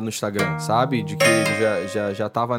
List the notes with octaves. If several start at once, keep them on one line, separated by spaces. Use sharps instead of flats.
D#3 A#3
C4 F4 C#5 D#5
C5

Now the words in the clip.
no Instagram, sabe? De que ele já, já, já tava